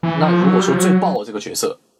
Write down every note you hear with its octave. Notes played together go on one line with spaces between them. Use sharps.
E3
F3
F#3
G3
F3
F#3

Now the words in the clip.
那如果说最爆的这个角色，